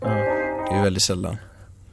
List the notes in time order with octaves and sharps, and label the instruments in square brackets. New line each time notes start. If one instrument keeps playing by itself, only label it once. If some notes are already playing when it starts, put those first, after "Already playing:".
[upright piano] C4 [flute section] G4 C5 F5 G#5
[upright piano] D4
D#4
[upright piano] D#4 [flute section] C5 G5 B5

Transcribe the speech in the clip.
Ja. Det är ju väldigt sällan.